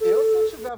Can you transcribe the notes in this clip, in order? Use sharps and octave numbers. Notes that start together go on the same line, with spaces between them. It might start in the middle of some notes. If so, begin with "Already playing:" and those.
Already playing: A4